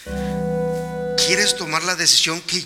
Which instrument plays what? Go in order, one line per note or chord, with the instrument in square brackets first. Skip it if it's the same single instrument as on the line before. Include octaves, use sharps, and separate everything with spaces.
[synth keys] C#2 E3 G3 [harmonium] B3 [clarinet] B4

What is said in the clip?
¿Quieres tomar la decisión que